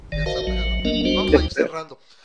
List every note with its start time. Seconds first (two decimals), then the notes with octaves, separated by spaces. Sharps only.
0.12 G1 D#3 D5
0.26 F#4 A#4 C5 D#5 F5 A5
0.47 A1 F#3
0.85 A#3 B3 D4 A#4 D#5
1.05 G3 D4 F#4 C5
1.29 D2 D#4 G5